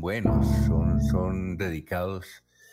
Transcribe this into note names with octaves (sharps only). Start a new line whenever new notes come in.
C#2 A2 A3